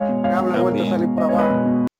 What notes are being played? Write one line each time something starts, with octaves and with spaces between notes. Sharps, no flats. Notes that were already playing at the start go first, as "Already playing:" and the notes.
Already playing: G#3 C#5 F5
B2
G#3 C#5 F5
G#3
B2 A#4 C#5
G#3
G#3
B2
G#3 D#5
C#5
G#3 B4 D#5
B2
B2